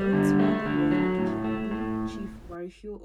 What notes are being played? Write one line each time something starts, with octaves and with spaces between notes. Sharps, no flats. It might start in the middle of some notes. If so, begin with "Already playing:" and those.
Already playing: G3
D3
A3
D3
F#3
A2
A3
A2